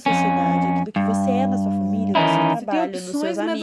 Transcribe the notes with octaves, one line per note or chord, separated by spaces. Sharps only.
F2 C#4
G2
D#3 E3 C#4 D#4 E4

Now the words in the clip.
sociedade, aquilo que você é na sua família, no seu trabalho, nos opções, seus mas